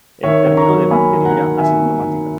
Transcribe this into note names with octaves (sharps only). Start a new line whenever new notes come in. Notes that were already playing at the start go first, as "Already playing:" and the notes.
D#3 C#5 E5
D#3
A#5 C#6
F#3
A#3 G#5 B5
D#3
F#5 A#5
D#3
D#3 E5 G#5
A#3
D#3